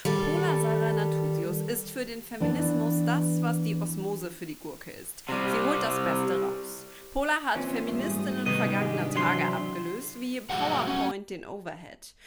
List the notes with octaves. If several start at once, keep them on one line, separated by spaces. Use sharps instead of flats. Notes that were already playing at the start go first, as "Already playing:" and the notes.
D#3 G3 A4
E3 B3 D4
C3 G3
A#2 E3 C4 C#4 C6
G#2 G3 A3 D#6
F#2 C3 D#3 B3 D#5
G#3 D4 G4 B6
E3 F#3 C4 C6
F#3 A3 G#4 F#5
C#4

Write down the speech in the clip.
Pola Sarah Natusius ist für den Feminismus das, was die Osmose für die Gurke ist. Sie holt das Beste raus. Pola hat Feministinnen vergangener Tage abgelöst, wie PowerPoint den Overhead.